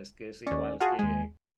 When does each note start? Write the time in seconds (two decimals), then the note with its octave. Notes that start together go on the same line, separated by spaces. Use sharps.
0.47 D#2 C#4 D5
0.80 F4 F#4 G#4 F#5 A5
0.99 D#2 G#3 G#5